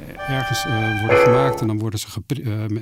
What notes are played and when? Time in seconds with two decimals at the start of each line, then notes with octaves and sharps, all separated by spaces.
0.19 D5 G5
1.09 C#2 G#4 A4 B4 C#5 D5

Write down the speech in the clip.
ergens worden gemaakt. En dan worden ze